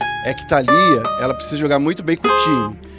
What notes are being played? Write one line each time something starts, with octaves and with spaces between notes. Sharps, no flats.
G#5
D5
D#5
G#4 C5